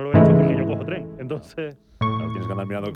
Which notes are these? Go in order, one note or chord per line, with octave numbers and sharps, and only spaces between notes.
G#2 C#3 E3 G#3 A3 E4
A2 C#6